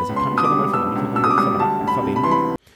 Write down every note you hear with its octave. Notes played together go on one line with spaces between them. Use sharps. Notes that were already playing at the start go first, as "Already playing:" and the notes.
Already playing: B3 B5
C#2
C6
B2
D#6
D6
G3
B3 E6
C#2
B2 E6
D#6
D6
G3 D#6
D2 A5
D2
B5
C3
B5
E3 C6
B5